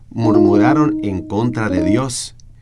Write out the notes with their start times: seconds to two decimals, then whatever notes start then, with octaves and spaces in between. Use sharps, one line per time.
0.24 D#4
0.35 F4
0.45 F4
0.54 D#4
1.70 C#4
1.77 D#4